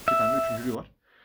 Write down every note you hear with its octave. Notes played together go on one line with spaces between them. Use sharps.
E5